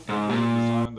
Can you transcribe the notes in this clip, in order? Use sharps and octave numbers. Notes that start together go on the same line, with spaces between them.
G#2
A#2